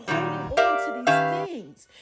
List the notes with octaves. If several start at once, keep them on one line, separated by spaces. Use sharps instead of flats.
A#2 D#3 F#3 G3
G4 A#4 D5 E5 F5
D#3 C#4 G4 B4 E5 F5